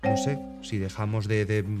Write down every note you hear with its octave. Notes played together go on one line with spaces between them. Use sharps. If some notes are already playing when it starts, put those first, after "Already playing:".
G3 C4 C5 C#5 F#5 G5